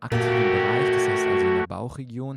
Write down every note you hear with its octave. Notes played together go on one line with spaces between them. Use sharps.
A#2 A3 A#3 F#4 G4